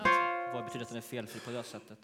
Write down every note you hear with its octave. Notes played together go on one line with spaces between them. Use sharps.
F4 C5 C#5 F5